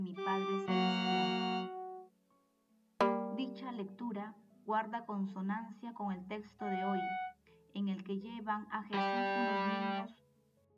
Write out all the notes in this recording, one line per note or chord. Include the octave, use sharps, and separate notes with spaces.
G4 D6
F#3 A#3 F#4 F#5 F6
G3 A#3
F#5
G3 G4